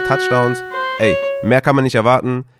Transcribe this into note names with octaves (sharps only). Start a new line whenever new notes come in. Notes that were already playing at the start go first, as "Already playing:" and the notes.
Already playing: F#4
C5
C#5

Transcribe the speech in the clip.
Touchdowns. Ey, mehr kann man nicht erwarten.